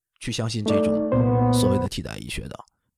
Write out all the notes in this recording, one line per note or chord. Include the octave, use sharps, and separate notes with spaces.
A3 D#4 D5
C2 A#2 B3 C5